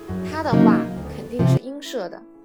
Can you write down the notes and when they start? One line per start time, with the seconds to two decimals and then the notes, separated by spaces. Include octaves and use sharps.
0.09 F#2
0.52 C#3 F#3 A#3 D#4
0.96 D2
1.39 C3 F3